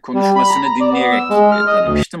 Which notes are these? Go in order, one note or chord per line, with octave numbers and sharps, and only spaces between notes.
G3
B5
A#5
A#5
D5
B3
E6
G#3
F6
D#5
D2